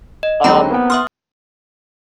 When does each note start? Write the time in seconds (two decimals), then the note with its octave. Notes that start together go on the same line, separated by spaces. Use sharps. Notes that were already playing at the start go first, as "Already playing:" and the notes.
0.23 D#5
0.44 D#2 F#3 G#3 C4 A#5 B5
0.70 A#3 B3 G5
0.90 E5 C6 D#6 F6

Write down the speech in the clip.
Um,